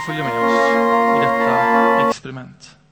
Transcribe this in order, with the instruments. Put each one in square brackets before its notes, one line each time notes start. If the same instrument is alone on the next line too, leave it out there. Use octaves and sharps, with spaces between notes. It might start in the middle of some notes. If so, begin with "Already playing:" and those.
Already playing: [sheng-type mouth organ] A#5 C6
F4
A#3
C#4
A#3
F4
A#3
C#4
A#3
F4 A5 B5
A#3
C#4
A#3